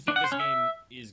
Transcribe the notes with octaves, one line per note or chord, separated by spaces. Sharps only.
D4
F#5
C5
C#4
E5